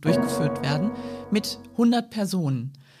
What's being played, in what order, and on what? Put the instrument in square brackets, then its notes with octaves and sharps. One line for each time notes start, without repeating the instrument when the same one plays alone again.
[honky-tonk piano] F#1 A#3 B3 C#5